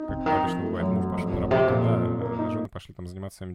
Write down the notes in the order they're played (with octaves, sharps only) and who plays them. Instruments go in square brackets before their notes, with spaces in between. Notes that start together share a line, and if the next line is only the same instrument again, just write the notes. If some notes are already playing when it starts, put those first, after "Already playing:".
Already playing: [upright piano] D#4
[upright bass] C#3 [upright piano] C4
[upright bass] D#3 [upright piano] C4
[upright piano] F3
A3
F#2
F#3
F2
[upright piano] F2 [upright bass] A2
[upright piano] F2 [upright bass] C3
[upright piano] F2 [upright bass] A#2
[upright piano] F2
F2
A#3
D#4